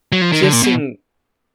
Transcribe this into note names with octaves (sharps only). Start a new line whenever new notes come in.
F#3
F3
D#3
D3
A#2
B2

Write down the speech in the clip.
que, assim,